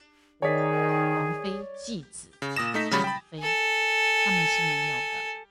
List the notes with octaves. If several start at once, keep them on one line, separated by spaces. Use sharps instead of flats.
D#3 G#4 C#5 D5 B6
C#3
A#2 D#6 A#6 E7
A3 D#4 B6
C#3 F#3 G3 C#4 B5 A6
G5 B5
A4 G#5